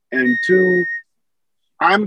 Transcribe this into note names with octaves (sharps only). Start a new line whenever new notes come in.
G#6
A#6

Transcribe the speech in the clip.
and two, I'm